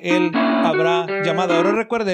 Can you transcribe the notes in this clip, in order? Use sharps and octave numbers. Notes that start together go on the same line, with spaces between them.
D#4
A#3 C#4 D4 E4
F#4
G3
D#4 F4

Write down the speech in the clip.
él habrá llamado. Ahora recuerde